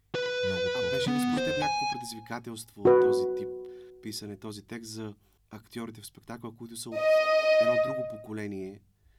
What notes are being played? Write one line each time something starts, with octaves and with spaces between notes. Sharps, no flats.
B4
B3
C5
G#5
F#4 B4
D#5